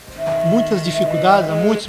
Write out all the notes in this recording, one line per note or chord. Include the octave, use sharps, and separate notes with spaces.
D#3 E5
E5
E3 D#5
G#3